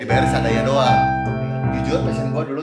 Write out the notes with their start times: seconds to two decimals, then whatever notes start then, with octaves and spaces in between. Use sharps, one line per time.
0.09 C2 G5
0.47 C3 A3
0.76 A5
0.86 C2 G5
1.25 C3 A3
1.63 C2
2.01 C3 A3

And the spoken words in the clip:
dibayar seadanya doang Oke. jujur passion gua dulu